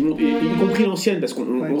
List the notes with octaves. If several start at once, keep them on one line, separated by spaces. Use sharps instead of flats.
A#3